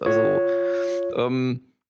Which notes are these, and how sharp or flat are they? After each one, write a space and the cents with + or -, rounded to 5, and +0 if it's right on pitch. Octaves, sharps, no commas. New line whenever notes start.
F4 +0 C#5 +0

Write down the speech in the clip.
Also ähm,